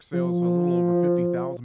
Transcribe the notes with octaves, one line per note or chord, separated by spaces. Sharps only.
F3